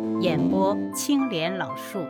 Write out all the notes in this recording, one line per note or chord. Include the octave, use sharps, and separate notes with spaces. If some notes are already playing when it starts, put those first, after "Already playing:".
Already playing: A2
E2
F2
G2